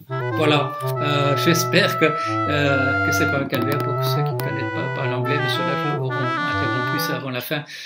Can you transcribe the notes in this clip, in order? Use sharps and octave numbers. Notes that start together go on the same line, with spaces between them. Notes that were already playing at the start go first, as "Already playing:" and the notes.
C3 E4
B2 B4
A2 C5
B2 D5
C3
C3
B2 E5
E5
A2
G2
F5
A2 E5
B2
C3
D3
B2
C3 B4
A2
A2
A2
C3
C3
B2
A4
G4
F3 E4
E3
D3
C3
B2 D4
E4
D4
G2
A2
B2
C3
E3
E3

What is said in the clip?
Voilà, euh, j'espère que euh, que c'est pas un calvaire pour ceux qui ne connaissent pas, l'anglais, mais ceux-là auront interrompu ça avant la fin.